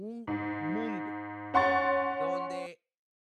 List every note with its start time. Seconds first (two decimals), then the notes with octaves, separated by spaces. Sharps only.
0.27 G#2
1.54 C#4 F#5 C6 C#6 A6